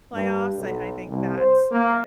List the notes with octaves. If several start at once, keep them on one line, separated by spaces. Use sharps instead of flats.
G2
B1
C2
C5
A#3